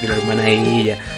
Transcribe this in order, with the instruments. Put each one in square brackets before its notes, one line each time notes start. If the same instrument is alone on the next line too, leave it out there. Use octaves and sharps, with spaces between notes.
[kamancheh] G4 G#4